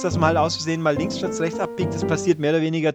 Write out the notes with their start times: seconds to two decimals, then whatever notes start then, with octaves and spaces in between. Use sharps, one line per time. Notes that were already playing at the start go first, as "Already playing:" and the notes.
Already playing: C4 C5
0.10 G1 G2 E3
0.96 G1 G2 E3 C4 C5
1.25 A3 A4
1.52 A#3 A#4
1.81 G1 G2 E3 A#3 A#4
2.02 G3 G4